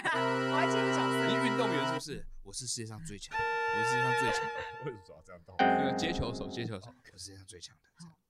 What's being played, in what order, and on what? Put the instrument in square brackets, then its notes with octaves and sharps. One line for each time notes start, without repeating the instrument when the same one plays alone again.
[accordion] C3 C4 A#4 E5 B5 F#6
[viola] A#4 A5
[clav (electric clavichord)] F#2 G#3 C4 F#5 G5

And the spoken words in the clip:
我还进入角色你，运动员是不是？我是世界上最强的，我是世界上最强的。为什么要这样动？没有接球手，接球手，我是世界上最强的。